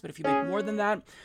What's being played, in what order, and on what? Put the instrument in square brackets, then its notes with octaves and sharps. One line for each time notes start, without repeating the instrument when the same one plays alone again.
[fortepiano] C#4 [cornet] G#4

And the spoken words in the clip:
But if you make more than that,